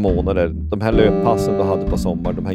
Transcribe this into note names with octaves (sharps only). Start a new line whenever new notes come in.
D#2 F#3
G2 F3 D#4
D3
F#3 A#3
D3 A3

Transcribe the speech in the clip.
månader, de här löppassen du hade på sommaren, de här